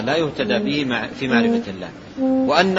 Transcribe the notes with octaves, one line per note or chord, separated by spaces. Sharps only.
G#3
A#3
C4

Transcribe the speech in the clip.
لا يهتدى به في معرفة الله. وأن